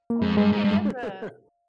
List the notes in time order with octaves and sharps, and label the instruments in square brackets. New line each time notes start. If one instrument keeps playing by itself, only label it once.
[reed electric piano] A#3
[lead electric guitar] F2 [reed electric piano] G#3
[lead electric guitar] G2 [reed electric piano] G#3
[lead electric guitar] G#2
G2